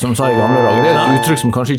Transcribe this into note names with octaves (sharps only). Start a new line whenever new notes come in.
A#2 A5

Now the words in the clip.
som de sa i gamle dager. Det er jo Nei. et uttrykk som kanskje